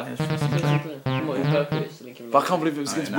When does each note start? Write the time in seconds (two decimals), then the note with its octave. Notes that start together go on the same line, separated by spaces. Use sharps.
0.20 D#3
0.30 D#3
0.41 D3
0.52 D3
0.63 D3
1.06 C3
1.44 D3
1.51 D#3
1.72 D#3